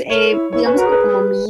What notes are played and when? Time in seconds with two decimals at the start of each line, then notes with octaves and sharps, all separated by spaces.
0.09 A#4 C#5
0.31 E4
0.52 E4 C#5
0.63 C#4
0.66 B4
0.75 F#4
0.78 A#4
0.85 G#4
0.92 B4